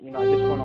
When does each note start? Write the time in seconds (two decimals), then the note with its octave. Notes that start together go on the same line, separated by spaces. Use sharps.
0.14 A1 A2 G3 C4 G4